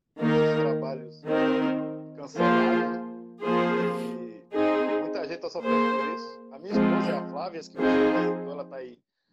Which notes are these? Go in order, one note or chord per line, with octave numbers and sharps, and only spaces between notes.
D#3 A#3 D#4 A#4
D#3 C4 D#4 A#4
F3 A#3 F4 G#4 C5
F3 A#3 G#4 C5
C4 D#4 G#4
A#3 G#4 C5
F3 G#3 C4
F3 C4 D#4 G#4 C5